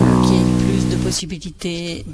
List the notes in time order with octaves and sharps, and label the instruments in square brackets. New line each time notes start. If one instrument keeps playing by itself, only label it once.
[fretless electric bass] B1